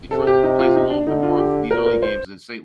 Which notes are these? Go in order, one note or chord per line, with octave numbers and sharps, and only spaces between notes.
C3 A4
G4
D#4
F4
D#4
D4
D3 D#4
F4
G4
A#2 A#4
A#4
C5